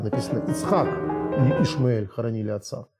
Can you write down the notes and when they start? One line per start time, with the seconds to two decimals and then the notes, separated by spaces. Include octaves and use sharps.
0.12 F1 C#4
0.30 D#3 D4
0.48 F1 D#4
0.66 F1 F#4
0.85 D#2 G4
1.03 D#3
1.09 G#4
1.21 F1
1.32 C5
1.39 D#2
1.51 C5
1.56 D#3 B4